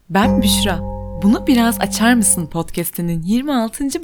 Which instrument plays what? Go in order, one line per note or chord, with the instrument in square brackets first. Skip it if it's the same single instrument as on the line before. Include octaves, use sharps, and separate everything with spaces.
[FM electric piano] G1 F#2 G3 C5 G#5 A#5